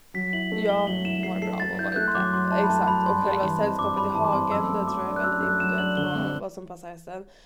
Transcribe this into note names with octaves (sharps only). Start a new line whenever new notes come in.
F#3 B6
E4 F#7
A3
A4 G7
F#3 F#7
E4 E7
A3 C7
A4 C7
F#3 A6
E4 G6
G6
A3 F#6
C6
F#3 D6
F#3 C6
E4 A5
B5
A3 A5
F#3 B5
G2 C6
G3
E3
C4
G2 D6
G3 B5
E3 A5
D6
C4 C6
F#2 E6
A3
F#3 D6
D4
F#6
F#2 E6
A3 F#6
F#3 E7
D4 F#7
D3 G7
C4